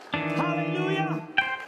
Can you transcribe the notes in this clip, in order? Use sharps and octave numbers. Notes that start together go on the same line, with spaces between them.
D#3 E3 D4
C5 G5